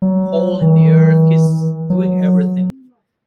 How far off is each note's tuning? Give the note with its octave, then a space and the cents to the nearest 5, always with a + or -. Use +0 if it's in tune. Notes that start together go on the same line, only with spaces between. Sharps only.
F#3 +25
E3 -40
F#3 -20